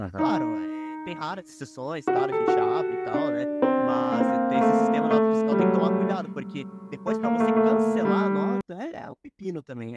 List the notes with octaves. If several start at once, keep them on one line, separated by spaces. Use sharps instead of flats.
D#4
F#4
G4
A4
F#4
D4
C4
A#3
C4
A#3
A#3
A3
A3
G3
F#3
A3
A#3
A3
A3
G3